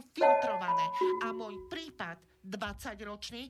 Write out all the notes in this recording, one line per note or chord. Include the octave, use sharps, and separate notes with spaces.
C#5 D#5 F#5 A5
B5
F#4